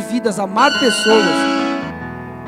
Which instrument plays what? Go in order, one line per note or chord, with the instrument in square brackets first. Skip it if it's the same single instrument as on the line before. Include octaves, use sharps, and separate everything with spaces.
[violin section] F6 F#6
[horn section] C#4 E4